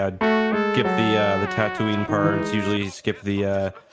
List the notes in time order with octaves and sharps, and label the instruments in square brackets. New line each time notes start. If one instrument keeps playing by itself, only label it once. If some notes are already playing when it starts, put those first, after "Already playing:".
[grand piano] A3 [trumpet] F#4
[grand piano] G#3 [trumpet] A4
[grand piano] F#3 [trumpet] A4
[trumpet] F#4
E4
[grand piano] D#3 [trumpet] D#4
[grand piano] E3
G#3